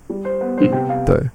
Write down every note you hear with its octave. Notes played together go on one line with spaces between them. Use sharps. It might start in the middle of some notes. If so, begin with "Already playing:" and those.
G3
C5
B3 B4
C5
C3 G5
F5